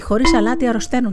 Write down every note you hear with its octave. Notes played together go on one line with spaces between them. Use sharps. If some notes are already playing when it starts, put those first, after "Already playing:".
E4 B5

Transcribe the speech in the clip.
χωρί αλάτι αρρωσταίνουν